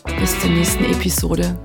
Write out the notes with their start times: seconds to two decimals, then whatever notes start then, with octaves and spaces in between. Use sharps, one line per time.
0.08 E3 C4
0.20 F#3
0.25 C3
0.32 G3
0.43 G3 A3
0.60 F#4
0.78 B3 A4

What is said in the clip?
Bis zur nächsten Episode.